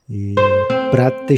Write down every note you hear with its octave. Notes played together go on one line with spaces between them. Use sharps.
C5
C4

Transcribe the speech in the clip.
E para ter